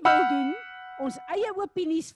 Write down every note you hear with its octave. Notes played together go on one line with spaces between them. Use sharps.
F#5 B5 E6 F6 G6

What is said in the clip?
wil doen, ons eie opinies